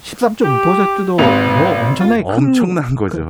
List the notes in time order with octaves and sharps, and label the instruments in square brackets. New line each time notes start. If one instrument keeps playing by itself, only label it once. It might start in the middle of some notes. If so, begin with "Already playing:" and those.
[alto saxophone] G4
[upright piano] G#1 F7 [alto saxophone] B3
[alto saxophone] F4